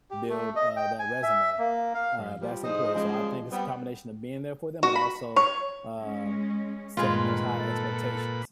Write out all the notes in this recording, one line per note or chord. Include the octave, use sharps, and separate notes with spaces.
G4
A3
D#5
G5
G#5
E5
A#3
F5
F3 G3
A2 F3 D#4 G#4 C5 D#5
C#3 F3 G3 G#3
G3 B3 C4
F#4
B5
C#5
G#3 C#4
G2 A#2 D#3 G#3 A3 F4 B4
A4